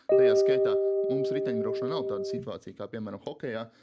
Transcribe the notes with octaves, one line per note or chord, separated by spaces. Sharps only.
G4 D#5